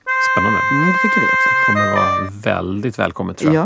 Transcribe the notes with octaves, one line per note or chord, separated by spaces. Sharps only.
C5
D#5
D5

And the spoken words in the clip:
Spännande. Mm, det tycker vi också. Det kommer vara väldigt välkommet tror jag.